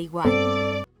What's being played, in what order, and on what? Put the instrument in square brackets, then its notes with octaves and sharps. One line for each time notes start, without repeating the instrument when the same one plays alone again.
[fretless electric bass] G2 C4 [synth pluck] B3 [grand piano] A4 [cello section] D5